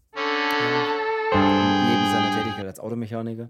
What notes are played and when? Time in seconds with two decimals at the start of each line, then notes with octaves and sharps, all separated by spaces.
0.17 D3 C#4 A4
1.32 G2 G#4 C5 G5